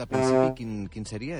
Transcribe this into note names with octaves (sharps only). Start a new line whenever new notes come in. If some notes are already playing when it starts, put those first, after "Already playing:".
C3